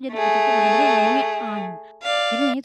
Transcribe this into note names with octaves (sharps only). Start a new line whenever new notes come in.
A3 G#4
D5 F5